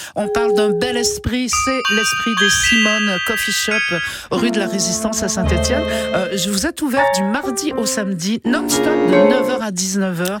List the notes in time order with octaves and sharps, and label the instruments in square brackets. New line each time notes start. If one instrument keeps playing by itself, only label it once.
[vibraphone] G#4 G5
[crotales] D#6 D7
C#6 G6 F7 F#7
C#6 G6 G#6 G7
G#6 B6 E7 F7
F6 G#6 C#7 D#7
[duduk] A3 [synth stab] A#3 C4 F4
[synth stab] D#2 C#3 G#3 [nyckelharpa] C5 D#5
[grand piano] C#5 G#5 A#5 A6 A#6
G4
C4
[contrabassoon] A#1
[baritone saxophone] C#3 [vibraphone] D4 F4 A#4
[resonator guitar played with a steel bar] A3 C#5 [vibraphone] C5 C6